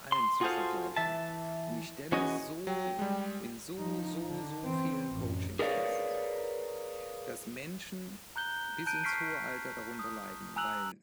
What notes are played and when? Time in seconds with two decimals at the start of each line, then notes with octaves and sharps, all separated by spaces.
0.12 C6
0.41 F4 F#4 G#4 A4 C5 F5
0.96 E3 E5 A5
2.12 E3 C#4 F#4 G#4 D#5
2.67 F#3 G5
2.99 G3 G#3
3.77 F3 D#4
4.28 D3
4.63 E3 C4
5.09 A1 F#2
5.59 G#4 A#4 B4 C#5 D5 F5
8.36 A#5 F#6 G6 G7
8.86 A5 F#6 G6 D7 D#7
9.04 C#6 F6 B6 C7 D7
9.99 D#6
10.56 G#5 A#5 E6 F#6 F7 F#7